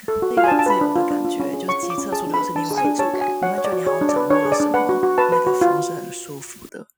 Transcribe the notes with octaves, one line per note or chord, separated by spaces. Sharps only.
A4
F#4
F4 F5
G#5
A5
D4
A5
B4 B5
D4
F4
D4
F4
C#4
G#4
C#5 C#6
F4
D6
C#4
G#4 A5
D4
B5
B4
D4 A5
G#4
G#5
D4
C#5 A5
F#4
G#5
F#4
C#5 F#5
C#5
D5
F#4
G#4 C#5
D4
D5
B4
D4 C#5
G#4
D5
D4
B4 F#5
F#4
F#4
B4 A5
B4
F#4
F4